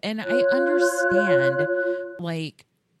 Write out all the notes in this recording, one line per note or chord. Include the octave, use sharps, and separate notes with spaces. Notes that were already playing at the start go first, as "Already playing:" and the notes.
F4 C#5 F#6